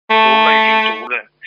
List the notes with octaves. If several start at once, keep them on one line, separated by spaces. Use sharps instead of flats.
A3